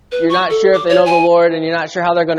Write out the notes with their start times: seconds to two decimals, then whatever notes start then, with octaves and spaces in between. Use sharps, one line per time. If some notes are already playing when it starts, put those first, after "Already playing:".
0.12 B4
0.29 C#6
0.50 A4
0.73 D6
0.89 C#5
1.06 G#5